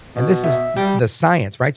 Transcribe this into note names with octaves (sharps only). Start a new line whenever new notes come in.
B2
E5
G3 G5